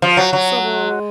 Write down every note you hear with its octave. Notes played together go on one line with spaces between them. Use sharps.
F3
F#3
F#3